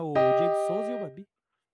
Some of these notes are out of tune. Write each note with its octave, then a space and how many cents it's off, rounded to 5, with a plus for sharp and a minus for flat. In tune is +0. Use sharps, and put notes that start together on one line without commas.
G4 +10 D#5 +0